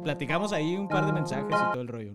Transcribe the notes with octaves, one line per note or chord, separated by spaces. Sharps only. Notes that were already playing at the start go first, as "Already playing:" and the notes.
Already playing: F3
D#5 G#5 C6
D#3 D#5 G#5 C6 F6
F3
G#3
F3 D#5 G#5 C6 F6